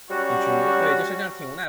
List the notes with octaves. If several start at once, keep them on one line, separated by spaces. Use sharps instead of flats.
F#3 G3 C#4 F#4